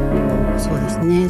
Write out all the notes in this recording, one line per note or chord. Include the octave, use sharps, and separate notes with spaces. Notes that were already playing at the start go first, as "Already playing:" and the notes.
Already playing: G#1 C#4 D#4
G#2 F#3 A3 C#4
D#4
E4
G#1 D#4
F#3 A3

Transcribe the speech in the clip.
そうですね。